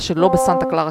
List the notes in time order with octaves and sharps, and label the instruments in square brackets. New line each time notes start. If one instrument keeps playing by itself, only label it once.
[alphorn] C4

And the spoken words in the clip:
שלא בסנטה קלרה